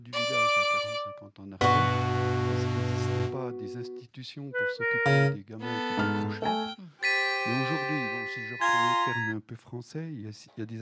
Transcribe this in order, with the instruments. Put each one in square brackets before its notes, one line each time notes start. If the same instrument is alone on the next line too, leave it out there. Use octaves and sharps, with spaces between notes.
[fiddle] D5 D6
[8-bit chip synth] G2 B2 [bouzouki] B3 F#4
[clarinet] B4
A#4
[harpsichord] C#3
[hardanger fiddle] B3 A4
[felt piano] G#2 F6
[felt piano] A3 G#5 [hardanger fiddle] G5
[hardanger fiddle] G4 C5 [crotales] A6 B6 D#7
[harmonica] F4 G#5 C6 [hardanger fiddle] A#5 [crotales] G#6